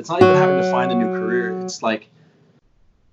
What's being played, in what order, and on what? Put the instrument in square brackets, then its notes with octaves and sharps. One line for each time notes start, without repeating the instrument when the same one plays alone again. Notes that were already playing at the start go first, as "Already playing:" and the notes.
[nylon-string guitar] F#3 F#4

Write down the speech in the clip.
It's not even having to find a new career. It's like